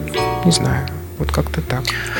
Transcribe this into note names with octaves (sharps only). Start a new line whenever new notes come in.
F#4 G#4 A4 F#5 A#5 C#6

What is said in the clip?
не знаю. Вот как-то так.